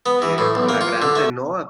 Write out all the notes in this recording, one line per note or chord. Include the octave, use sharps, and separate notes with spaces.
B3
E3
A2
B1
A#3
F4
D3
A3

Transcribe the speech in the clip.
eh, flagrante, ¿no?